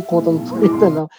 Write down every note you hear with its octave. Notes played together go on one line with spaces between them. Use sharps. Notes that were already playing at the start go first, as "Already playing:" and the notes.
Already playing: E5
A2 E3 G#3
B1
A2 E3 G#3
D6
C2 C6